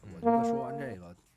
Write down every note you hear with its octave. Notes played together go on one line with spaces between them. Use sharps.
A#3